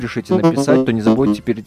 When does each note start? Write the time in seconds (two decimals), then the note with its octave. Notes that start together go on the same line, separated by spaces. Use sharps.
0.31 F#3
0.43 E3
0.56 C#3
0.69 C3
1.06 A2
1.26 G#2